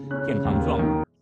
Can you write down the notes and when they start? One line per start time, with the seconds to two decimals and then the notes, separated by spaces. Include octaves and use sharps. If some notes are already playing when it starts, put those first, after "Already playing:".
Already playing: C#3
0.11 C#4 F#6
0.28 C#3
0.45 D#2
0.62 A#3
0.79 D#3